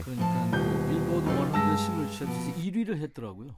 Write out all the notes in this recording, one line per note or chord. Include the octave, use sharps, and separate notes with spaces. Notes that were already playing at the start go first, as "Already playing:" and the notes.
A2 F3 A5
D#1 B2 G6
B1 F4 A4 C5
G2 G#3 A5 E6 A#6
B2 F3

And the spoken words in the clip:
그러니까 그 빌보드 100 싱글 차트에서 1위를 했더라고요.